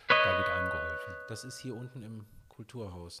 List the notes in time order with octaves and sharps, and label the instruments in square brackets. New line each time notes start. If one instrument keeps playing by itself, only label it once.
[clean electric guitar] B4 C#5 D#5